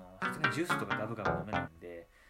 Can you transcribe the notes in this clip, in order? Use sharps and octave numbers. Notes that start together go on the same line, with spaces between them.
F#3 G3 B3
G3 A3 D4 D#4 G4 A#4
D3 F3 G#3 C#4
C3 A#3 D4
B1 E2 D3 F3
F2 C3 D4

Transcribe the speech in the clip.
さすがにジュースとかガブガブ飲めないんで